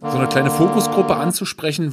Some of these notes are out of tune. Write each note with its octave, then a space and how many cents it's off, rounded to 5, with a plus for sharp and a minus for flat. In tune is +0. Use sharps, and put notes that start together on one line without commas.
D3 +25 A#3 +0